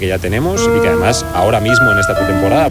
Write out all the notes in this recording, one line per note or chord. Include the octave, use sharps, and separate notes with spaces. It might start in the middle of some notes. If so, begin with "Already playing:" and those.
A#3
E4
E5 F6
D4 D5